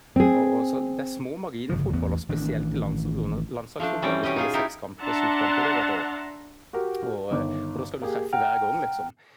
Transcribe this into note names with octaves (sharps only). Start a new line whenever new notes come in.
C4 G#4
G1 C#3 F3
A1 E2 B3
A1 D#3 D4
F3 A3 D4
E3 G3 C4 C#4 D5
B2 C#4 G4 D#5
D#4 F4 G#4
D#4 E4 G4 A#4
D4 E5 F#5 A5 A#5 C6
F#4 G4 A#4
G1 D#3 D6
A#3 G4 G#4
F#5 G5 A#5 F6